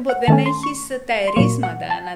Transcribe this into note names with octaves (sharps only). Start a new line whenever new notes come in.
F#5
D#3 A3 C#4 A5
C6
C#6
C6
A#2 F#3 A#3 C#6
F#5
A5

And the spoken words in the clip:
μπο- δεν έχεις τα ερίσματα να